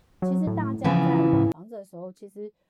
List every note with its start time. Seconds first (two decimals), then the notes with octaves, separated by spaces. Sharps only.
0.22 F#3
0.47 A2
0.84 C#3 E3 F3 B3
1.33 A2